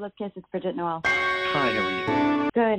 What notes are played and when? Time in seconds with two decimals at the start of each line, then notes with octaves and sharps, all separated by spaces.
1.05 F#4 C#5 G6 C7
2.07 C4 D4 E4 A4